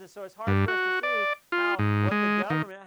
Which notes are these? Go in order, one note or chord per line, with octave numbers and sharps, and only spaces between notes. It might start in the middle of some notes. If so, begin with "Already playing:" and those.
G2
F#4
D5
F4
G#2
G#3
D#3